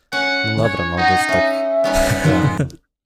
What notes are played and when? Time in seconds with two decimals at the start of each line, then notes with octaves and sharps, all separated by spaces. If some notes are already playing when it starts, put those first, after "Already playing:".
0.12 C#4 F#5
0.64 C#5
0.97 D#4 F#5
1.29 C#4 E5
1.84 G3 B3 C#4 D#4
2.24 F2 G#2 D#4 C5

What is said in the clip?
No dobra, no już tak wiem.